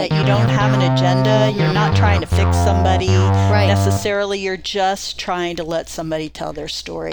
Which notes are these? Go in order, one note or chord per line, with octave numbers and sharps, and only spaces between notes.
D#3
C3
A#2
C3
C3
D#3
D#3
G2
F2
F2
G2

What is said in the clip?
That you don't have an agenda. You're not mm-hmm. trying to fix somebody Right. necessarily. You're just trying to let somebody tell their story.